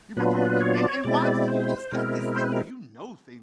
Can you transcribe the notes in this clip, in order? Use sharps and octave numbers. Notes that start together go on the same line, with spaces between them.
A#2 F#3 B3 D4 F4 B4
C#5
D5
C#5
B2 G#3 C4 E4 D5
C5
B2 G#3 C4 E4 A#4
C5
B4
A#4